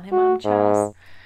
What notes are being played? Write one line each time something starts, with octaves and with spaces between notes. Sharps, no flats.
F#4
G#2